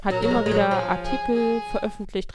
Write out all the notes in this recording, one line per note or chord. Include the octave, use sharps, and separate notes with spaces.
F#3 A#4
F#3
G#3
G#3
F#3
F3 G#4
G#4
G#4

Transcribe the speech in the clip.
hat immer wieder Artikel veröffentlicht,